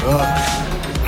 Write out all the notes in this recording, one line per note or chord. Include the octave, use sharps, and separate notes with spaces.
F5 G#5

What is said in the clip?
Uh,